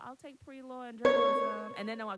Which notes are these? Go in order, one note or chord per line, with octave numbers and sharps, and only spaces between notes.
C#5